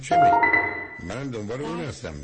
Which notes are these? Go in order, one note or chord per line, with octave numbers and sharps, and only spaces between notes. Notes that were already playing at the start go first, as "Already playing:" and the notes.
F5
F6
A#5
B6
B6